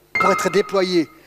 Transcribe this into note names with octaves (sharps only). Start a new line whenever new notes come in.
C7
E6
D#6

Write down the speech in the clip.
pour être déployés.